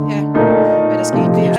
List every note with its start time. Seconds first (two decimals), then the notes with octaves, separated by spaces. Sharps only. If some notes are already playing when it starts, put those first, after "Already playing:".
Already playing: D3 A3 D#4
0.34 A#2 A3 D#4 A#4
1.13 C3 F3 A3 D#4